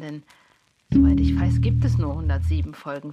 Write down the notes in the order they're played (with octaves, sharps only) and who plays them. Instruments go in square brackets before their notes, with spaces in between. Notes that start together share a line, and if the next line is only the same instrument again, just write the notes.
[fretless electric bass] D#1 C#4 [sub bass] D2
[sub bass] A#2
E2